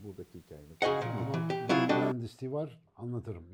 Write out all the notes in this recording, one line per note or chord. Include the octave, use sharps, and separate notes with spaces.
C#3 F#4 G#4 D#5 F#5
A#2
E3
G4
F#3 E4 F4 G#4
G3 D4 F#4 A4 D#5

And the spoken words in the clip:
Buradaki hikayenin konusu değil. Ama bunun mühendisliği var anlatırım.